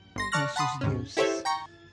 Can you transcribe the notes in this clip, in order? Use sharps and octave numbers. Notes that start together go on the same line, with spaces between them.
G1 C6 A#6
D5 A5 C#6 F6 F#6 A#6
F#5 A5 B5 C6 D#6
D#2 G#2 C#4
E4 G4 A4 C5 C#5 E5
G5 A#5 C#6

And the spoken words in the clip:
Nossos deuses